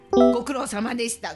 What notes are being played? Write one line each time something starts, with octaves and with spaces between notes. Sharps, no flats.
B3 G4 E5